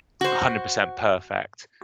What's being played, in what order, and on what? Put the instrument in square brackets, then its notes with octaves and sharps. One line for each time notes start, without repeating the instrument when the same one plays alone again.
[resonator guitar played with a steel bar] F#4 C5